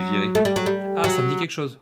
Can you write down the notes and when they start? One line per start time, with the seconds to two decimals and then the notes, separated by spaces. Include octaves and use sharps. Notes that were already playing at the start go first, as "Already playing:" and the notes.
Already playing: F#3
0.35 A3
0.45 G3
0.56 F#3
0.66 G3
1.04 F#3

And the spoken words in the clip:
virer. Ah, ça me dit quelque chose.